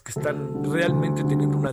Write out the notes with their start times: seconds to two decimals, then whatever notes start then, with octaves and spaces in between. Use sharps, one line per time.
0.16 D2 A4
0.52 D3 G3
0.88 D2
1.24 D3 G3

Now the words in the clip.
que están realmente teniendo una